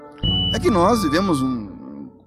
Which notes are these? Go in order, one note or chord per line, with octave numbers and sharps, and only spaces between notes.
A1 F#2 F#7
D6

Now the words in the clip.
É que nós vivemos um,